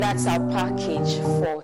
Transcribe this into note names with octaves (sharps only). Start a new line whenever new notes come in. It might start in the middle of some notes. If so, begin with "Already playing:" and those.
Already playing: B2 B3
B2
D4
G3
D#3
D#3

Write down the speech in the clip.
that's our package for